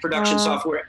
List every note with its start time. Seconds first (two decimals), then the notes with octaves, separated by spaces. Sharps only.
0.14 G#3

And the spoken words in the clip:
production software